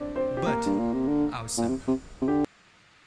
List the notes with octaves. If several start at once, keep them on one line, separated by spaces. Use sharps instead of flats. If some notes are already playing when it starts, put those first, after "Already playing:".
Already playing: C4 D4 D5
C4 C5
G4
A#3 A#4
G2
A#2
C3
D3
A#2
C3
C3
C3
D3 G4